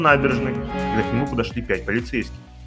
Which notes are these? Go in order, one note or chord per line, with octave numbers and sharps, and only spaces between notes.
D#2 C#3 G#3
C#3 F#3 C#4 G#4